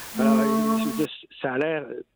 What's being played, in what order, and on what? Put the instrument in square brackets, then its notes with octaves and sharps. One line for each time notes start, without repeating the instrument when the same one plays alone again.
[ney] A3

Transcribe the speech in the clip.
Alors, je veux dire, ça a l'air